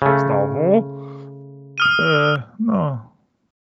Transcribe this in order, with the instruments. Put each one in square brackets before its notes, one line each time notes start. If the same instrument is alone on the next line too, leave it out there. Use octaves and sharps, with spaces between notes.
[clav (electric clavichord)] C#3 A3
[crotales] D#6 F6 D#7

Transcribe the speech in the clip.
Znowu. E, no.